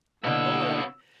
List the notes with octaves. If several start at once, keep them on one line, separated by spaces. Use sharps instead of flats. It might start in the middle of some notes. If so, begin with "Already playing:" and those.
B2 D3 A#3 B3 D4 E4 C#5 E6